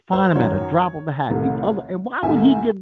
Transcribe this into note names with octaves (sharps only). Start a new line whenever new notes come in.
C5
F#2 D#3 F#3 C#5
C2 C3 D#3 A3
C2 C3 D#3 A3 E5 G#5